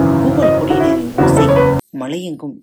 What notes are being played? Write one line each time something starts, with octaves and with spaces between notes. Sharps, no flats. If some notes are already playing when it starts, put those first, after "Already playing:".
Already playing: G#1 F#2 C#3 E3
D#5
F#4
E4
F#1 E2 C#3 F#4
A4
C#5
B4